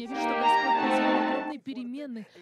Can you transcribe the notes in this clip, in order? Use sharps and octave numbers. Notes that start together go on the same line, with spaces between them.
A#3 D#4 G4
A#5
A3 C4 D#4 F#4 A5